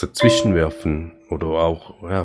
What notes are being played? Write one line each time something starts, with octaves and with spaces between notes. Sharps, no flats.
E4 D5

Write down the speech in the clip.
dazwischenwerfen oder auch ja,